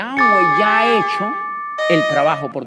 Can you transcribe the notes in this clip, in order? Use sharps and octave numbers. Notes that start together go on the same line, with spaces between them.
G#4 D6 A6 C#7
D#5